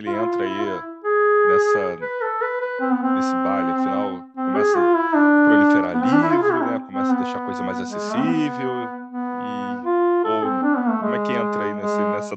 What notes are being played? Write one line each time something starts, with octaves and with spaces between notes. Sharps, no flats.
F4
E4
F4
E4
F4
E4
G#4
B4
A4
B4
B4
C4
B3
C4
C4
G#4
F4
E4
D4
B3
C4
D4
E4
F4
G#4
E4
C4
C4
B3
G#3
A3
C4
B3
B3
F4
A4
C4
D4
B3
A3
G#3
G#3